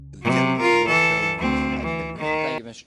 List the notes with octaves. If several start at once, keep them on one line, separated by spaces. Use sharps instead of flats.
C3 F#3
F4 A#4
E3 A4
D2 C4
E3
D#3